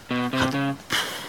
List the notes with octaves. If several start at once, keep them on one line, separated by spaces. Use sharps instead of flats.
B2
C3
C#3